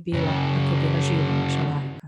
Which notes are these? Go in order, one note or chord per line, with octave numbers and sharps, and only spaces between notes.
F#2 C#3